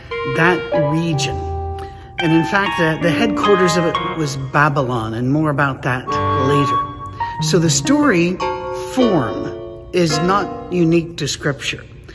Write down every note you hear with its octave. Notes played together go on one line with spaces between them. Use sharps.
A#4 C6
D5 G#5 B5
C#3 G4
E2
G5 A5
G#5 A#5 C#6
D4
D#5 G#5 C6 D#6
F#3 F4 A#4 C5 C#6
G2 D3 C#6
A#5
D#3
C#3
D#4
C5
F#4 C5 A5 A#5 C#6
F4 A4 C#5 E5 C#6
B3 D4 A#4 B4 F5 C6